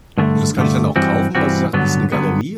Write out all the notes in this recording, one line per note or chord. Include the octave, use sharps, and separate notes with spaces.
G2 D3 A3
G2 D3 A3
G2 E3 G3 C4 F#4
G2 E3 G3 C4 F#4
G2 D3 F#3 B3
G2 D3 F#3 B3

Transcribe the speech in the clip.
und das kann ich dann auch kaufen, weil Sie sagten, das ist eine Galerie.